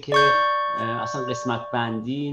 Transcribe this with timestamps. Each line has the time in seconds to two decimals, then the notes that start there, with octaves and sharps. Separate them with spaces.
0.12 D5 C#6 G6